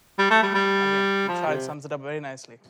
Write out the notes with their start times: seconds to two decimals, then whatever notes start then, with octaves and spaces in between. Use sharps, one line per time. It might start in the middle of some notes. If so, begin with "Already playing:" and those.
0.19 G3
0.31 A3
0.42 G3
0.54 G3
1.28 F3
1.47 C3